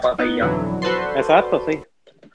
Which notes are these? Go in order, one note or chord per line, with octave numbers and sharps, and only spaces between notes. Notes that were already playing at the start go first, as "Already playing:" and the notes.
B3 D#4
F2 B2 D3 E3 F#3
F#4 A4 B4 C5 D5 C6